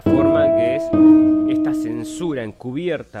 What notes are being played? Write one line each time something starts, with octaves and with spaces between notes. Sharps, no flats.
E4
D#4